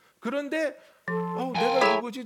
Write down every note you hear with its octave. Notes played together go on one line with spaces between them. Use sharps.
F3 A4 C6
A#4 F5 G5 G#5 C6
E4 G#4 A4 C#5 A#5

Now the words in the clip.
그런데 어, 내가 누구지?